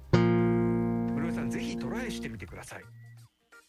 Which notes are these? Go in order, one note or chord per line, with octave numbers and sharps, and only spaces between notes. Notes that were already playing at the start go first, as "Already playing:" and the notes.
A#2 F3